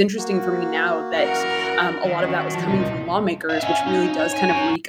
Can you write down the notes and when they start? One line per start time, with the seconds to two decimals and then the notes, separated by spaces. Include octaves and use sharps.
0.18 A#3 F#4
1.15 F#2 E3 A#4 F#5
2.04 D#3
2.22 C#4 F#4
2.54 F3 G3 A5
2.68 F1 C#2 A#2 D#4
3.49 E5 F5
3.62 C#4
3.87 D#4
4.19 C#5
4.34 G#5
4.49 C#4 F#4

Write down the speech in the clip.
interesting for me now that um, a lot of that was coming from lawmakers, which really does kind of reek